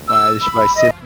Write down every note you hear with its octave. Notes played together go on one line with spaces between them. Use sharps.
E6
B5
D#5